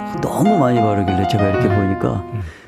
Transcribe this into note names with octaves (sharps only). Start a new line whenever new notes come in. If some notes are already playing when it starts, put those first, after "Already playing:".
Already playing: G#3 B3
F3
B3 F5
G#3 F5
F3 F#5
F5
F2 D#5
F#4
B2 F4